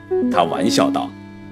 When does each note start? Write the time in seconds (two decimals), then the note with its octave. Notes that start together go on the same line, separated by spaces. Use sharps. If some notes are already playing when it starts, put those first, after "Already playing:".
0.11 F#4
0.22 B3
0.34 C5
0.45 G#4
0.57 C#4